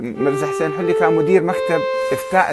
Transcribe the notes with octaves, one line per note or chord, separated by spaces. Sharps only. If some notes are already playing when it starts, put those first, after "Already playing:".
G4
A4
C5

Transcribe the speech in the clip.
مرزا حسين الحلي كان مدير مكتب إفتاء